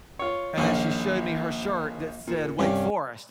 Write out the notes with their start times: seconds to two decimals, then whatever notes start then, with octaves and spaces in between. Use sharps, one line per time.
0.19 F4 C#5
0.57 A#1 D#2 A#3 C#4 G#4
2.27 A#2
2.59 C2 G2 C#4 G4